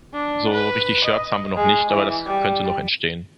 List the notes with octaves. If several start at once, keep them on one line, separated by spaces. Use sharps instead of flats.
D4
B4
D#5
G#3
E3
G3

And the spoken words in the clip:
so richtig Shirts haben wir noch nicht, aber das könnte noch entstehen.